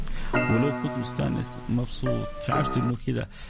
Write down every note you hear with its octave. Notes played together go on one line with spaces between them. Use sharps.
B2 D#5 F6 C7 E7
D5
C2 D#6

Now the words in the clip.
ولو كنت مستانس مبسوط شعرت إنه كذا